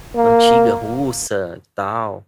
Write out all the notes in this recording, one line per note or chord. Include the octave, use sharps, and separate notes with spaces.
A#3